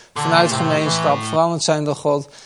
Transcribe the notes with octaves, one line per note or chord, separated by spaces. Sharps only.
A#2 D3
A2 C3
E3